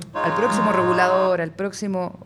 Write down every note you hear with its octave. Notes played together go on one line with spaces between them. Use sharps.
G#3 D#4 F4 C#5